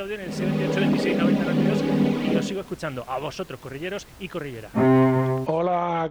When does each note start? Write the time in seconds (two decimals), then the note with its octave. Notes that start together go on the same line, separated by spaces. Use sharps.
0.20 D#3 G3 G#3 B3 C#4
4.76 C3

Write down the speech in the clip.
audio en el 78 26 90 92 y os sigo escuchando a vosotros, corrilleros y corrillera. Hola,